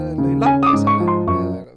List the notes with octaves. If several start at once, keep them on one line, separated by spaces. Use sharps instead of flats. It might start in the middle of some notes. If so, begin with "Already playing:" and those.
Already playing: D#2
C#3
C#4 G#5
D#6
D6
G#2
C#6
F3
C6
F#2 C#6